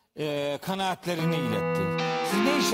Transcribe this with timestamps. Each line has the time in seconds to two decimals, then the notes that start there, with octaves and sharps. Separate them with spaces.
1.19 E3 B3
2.00 A#3 G5
2.31 G2 C3 F4 G#4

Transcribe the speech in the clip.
e, kanaatlerini iletti. Siz ne iş